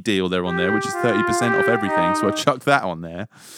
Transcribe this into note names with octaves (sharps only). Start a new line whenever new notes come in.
G4
F4
G4
D#4